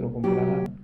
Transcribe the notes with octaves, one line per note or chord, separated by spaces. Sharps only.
F#3 G4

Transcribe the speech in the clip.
lo comprarán,